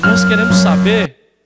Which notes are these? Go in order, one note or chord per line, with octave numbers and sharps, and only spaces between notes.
F#2 F6
F#2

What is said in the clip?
nós queremos saber,